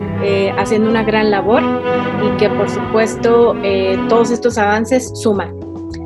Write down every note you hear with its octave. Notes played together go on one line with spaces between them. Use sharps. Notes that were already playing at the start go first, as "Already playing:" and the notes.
Already playing: G2 E3 G3
A#3
A#2 G3 B3
C4
A#2 F#3 C#4
B3
G#2 D#3 G3 B3
B3
A2 F3
B2 G3 B3
A#3
F#2 C#3 F#3 B3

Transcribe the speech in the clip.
eh, haciendo una gran labor y que por supuesto eh, todos estos avances suman.